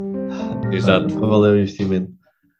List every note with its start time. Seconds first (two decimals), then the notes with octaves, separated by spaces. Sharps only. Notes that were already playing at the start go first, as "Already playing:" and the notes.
Already playing: G3
0.14 C4
0.39 A3
0.63 A#2 G3
0.87 D#3
1.11 G3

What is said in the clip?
Exato. Para, para valer o investimento.